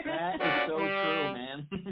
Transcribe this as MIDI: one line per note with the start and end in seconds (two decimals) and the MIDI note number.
0.39 0.63 38
0.39 0.63 46
0.39 0.63 61
0.39 0.63 66
0.39 0.63 74
0.75 1.31 55